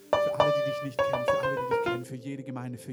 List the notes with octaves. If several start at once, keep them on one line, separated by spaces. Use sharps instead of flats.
D5
D5
C#5
D5
C#5
C5
B4
A#4
F4